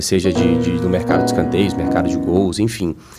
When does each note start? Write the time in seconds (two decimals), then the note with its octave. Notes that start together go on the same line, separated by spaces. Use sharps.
0.24 C#4
0.35 A#2 A#3 B3 E4 B4
1.09 A#2 G#3 C#4 D#4 F#4 B4
1.83 F#2 E3 B3 D#4